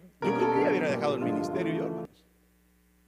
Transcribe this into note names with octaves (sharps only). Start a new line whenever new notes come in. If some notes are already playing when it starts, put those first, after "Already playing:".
B2 G3 A#3 C#4 A#4
A4
D3 F#3 B3
A#2 G3 A#3
G2 D3 F3 G#3 F4
C#3 E3 A3